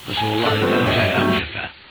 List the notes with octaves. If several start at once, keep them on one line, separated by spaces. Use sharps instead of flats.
G#5
D4 A4
D3 F3 G3 A3 B3 C4
G4 C#5 D#5 E5 G5
F#3 G3 A3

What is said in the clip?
نسأل الله أن يجعله شافعا مشفعا.